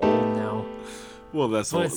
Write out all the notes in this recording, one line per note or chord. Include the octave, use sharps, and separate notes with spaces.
A3 B3 D#4 G4 A5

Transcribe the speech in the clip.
old now. Well, that's But old, it's